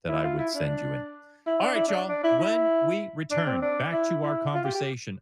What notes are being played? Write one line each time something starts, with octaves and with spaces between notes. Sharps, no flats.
E4
F4
E4
D4
E4
D4
E4
D4
D4
E4
E4
D4
C4
D4
E4
E4
F4
G4
G4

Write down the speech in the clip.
that I would send you in. All right, y'all. When we return back to our conversation